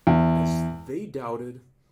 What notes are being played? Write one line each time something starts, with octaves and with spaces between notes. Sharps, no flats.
E2